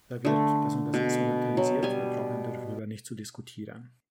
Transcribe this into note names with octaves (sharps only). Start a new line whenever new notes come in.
D3 A3
B2
F#3
G3 G#5